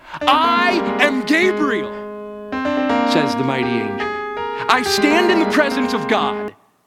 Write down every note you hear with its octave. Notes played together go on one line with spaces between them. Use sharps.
D4
C4
A#3
G#3
G3
A#3
G#3
G#3
G#3
C4
D4
C4
A#3
G4
G#4
A#4
G#4
G4
G#3
A#3
G3
G#3
A#3
C4
C4
G#3